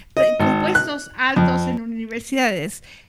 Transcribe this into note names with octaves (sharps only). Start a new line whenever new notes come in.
D#5
G#1
F#6
F2